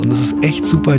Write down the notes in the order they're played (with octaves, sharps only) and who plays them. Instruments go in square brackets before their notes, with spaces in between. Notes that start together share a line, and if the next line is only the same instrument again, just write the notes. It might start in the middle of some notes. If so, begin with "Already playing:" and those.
Already playing: [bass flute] D4
[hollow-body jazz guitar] A2
F3
G#3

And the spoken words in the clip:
Und es ist echt super.